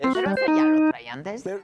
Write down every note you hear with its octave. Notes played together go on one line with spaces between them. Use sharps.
C4
F#4
G3
C5
D#4